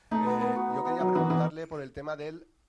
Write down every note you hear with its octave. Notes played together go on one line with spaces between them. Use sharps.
A3 D#4
B3
B3
F#4
D#4
B3
F#3 D#4
E3 B3
E3 B3